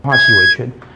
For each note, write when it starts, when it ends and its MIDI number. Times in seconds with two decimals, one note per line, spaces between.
0.12 0.52 92